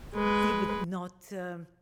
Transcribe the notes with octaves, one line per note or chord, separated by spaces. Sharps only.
G#3 B4